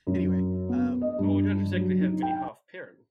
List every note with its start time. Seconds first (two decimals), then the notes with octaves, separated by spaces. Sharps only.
0.07 F#2
0.69 B3
1.01 D#5
1.19 G2
1.72 F#3
2.00 D#4
2.22 G5